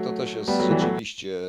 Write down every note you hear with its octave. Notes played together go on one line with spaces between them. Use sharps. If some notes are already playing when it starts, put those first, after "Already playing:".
Already playing: F#3 A3
G3 B3
F#3 A3
E3 G3
F#3 A3